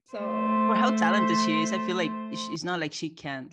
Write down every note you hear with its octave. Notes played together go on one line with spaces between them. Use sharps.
A3 C5